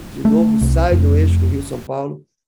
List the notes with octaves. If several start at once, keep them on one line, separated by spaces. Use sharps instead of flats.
A3
C2
F1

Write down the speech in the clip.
de novo sai do eixo Rio-São Paulo